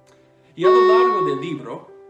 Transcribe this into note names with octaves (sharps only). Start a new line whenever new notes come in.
F#4